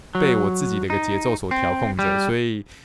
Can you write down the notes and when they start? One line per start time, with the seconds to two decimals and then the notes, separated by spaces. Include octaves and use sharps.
0.15 F#3
0.90 D#4
1.51 C4
1.99 G3